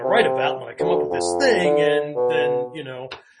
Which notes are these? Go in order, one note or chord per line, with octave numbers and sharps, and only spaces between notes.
C3
D2
F2
D3
B2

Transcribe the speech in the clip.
to write about. And I come up with this thing, and then you know,